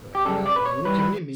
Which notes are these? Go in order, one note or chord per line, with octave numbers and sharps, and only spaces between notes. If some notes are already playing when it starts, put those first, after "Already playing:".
G4
F#2 C#3 G3 A4
D5
B4
C#5
G2 E3 G3 B4
B4